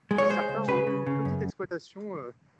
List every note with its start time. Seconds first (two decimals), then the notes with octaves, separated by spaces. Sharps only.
0.11 G#3
0.18 C#5
0.30 G#3 C5
0.49 C#2
0.68 C#3 B4
0.87 C#3
1.06 C#3
1.25 F#2